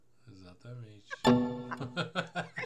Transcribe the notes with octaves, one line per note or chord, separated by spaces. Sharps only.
B2 A5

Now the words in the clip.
Exatamente.